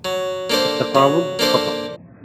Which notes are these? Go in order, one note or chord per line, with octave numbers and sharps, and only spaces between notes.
F#3
A#3 D4 A4 C5
F#3
A#3 D4 A4 C5